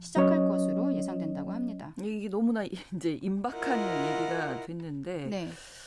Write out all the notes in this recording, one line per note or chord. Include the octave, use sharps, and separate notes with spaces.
F#3 C#4 C#5 D#5
E4 F4 A#4 D#5 F#5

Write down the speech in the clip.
시작할 것으로 예상된다고 합니다. 이게 너무나 이제 임박한 얘기가 됐는데 네.